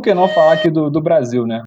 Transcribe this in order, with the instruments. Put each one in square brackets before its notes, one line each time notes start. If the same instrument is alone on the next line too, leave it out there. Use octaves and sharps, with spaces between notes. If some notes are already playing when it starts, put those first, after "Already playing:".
[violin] D#5